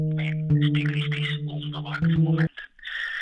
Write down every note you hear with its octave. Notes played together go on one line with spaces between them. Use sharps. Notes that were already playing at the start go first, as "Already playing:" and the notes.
Already playing: D#3
D3
E3
D#3